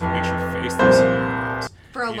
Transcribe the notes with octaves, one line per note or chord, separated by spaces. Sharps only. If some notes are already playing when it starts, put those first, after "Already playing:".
Already playing: F1 F2 E3
C2 A#2 F3 C5